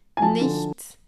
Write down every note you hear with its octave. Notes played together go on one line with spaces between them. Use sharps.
G#5
F3 A5
D3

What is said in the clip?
nicht